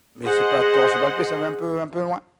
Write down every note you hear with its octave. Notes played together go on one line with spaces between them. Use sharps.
G#4 C5 D#5 F#5